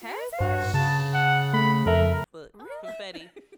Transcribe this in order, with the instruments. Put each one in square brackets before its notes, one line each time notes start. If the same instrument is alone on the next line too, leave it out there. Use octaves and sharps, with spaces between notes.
[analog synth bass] G2 [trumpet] F#4
[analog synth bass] C#3 [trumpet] A5
[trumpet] F#5
[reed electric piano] A3 [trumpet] B5
[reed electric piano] F2 A4 E5 [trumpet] A#4